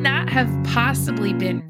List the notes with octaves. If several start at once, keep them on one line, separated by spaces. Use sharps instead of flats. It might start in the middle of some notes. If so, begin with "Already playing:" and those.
Already playing: B2 F#3 B3
F2 C#3 F#3
B2 A#3 C#4 F4